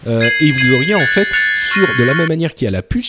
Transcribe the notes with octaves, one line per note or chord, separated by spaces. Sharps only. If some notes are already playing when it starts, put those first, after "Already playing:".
G#6 C7 D#7 F#7
G#6 C7 D#7 F#7
F#6 A6 C#7 F7
F#6 A6 C#7 F7
C#6 F6 A#6 D#7
C#6 F6 A#6 D#7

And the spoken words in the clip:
et vous auriez en fait sur de la même manière qu'il y a la puce